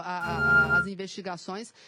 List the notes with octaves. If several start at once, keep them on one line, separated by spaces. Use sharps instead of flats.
D#2 C#3 A3 F6